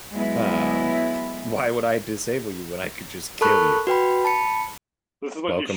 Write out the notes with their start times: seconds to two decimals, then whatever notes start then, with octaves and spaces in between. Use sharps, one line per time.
0.13 F#3 G#3 B3 E4
3.41 A4 A#4 A5 B5 C#6 F#6
3.87 F#4 B4 G5 B5
4.25 A5 B5 C#7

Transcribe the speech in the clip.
Um, why would I disable you when I could just kill you? This is what Welcome.